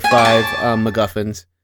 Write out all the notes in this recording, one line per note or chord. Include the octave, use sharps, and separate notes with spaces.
G#5
C#5
D6
A5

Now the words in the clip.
five um, MacGuffins